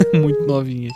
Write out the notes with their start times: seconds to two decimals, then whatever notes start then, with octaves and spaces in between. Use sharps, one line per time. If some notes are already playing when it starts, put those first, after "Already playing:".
Already playing: A#4
0.28 G#4